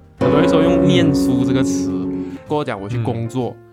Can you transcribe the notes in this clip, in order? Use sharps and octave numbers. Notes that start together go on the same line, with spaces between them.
F2 C#3 F#3 C#4 E4 B4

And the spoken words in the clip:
很多人说用“念书”这个词，跟我讲我去工作。